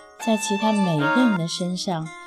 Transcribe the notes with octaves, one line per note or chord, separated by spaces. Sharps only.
A5
D5 D6
D#4 C#5 F5 A#5